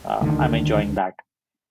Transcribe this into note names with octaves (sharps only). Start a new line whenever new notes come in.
D2 D3 D#3 A3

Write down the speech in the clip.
Uh, I'm enjoying that.